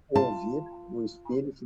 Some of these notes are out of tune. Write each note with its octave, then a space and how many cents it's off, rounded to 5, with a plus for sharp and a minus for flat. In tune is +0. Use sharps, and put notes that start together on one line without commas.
F4 -10 A5 +15